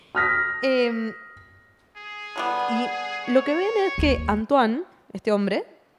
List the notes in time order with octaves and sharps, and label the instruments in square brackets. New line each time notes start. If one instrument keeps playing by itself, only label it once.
[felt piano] D#6 F6 A#6 B6
[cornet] G#4
[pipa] D3 G3 B3
[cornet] C#5
[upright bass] D#2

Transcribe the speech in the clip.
Eh, y lo que ven es que Antoine, este hombre,